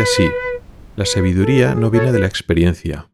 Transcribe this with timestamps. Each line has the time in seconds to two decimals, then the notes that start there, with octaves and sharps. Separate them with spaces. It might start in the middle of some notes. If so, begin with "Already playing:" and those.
Already playing: B4
1.01 B4
1.37 A4
1.64 A4
1.73 G#4
1.92 A4 C#5
2.07 C#5
2.12 B4